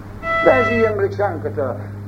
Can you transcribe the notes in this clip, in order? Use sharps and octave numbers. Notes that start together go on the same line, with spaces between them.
E5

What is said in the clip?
Даже и амричанката